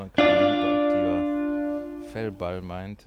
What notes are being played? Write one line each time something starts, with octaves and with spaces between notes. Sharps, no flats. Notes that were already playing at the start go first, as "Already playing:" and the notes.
D4 F4 D5